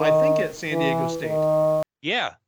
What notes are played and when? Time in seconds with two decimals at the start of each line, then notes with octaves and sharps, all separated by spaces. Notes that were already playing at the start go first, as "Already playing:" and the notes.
Already playing: D#3
0.71 E3
1.23 D#3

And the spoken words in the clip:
I think at San Diego State Yeah.